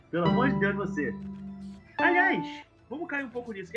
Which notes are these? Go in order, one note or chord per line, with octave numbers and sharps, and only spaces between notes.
D2 G3 B5
D4 A5